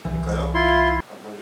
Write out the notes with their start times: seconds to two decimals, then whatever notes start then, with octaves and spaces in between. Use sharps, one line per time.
0.05 C2 E3
0.54 E4 F4 C6